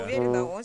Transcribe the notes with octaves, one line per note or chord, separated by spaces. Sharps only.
B2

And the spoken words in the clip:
уверена, он